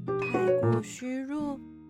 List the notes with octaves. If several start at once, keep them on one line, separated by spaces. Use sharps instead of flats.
G4
D#7
F#4
C#5
A#2